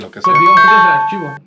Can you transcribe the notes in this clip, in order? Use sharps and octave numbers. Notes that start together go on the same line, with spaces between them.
C#6
C#7
C#6
G6
A5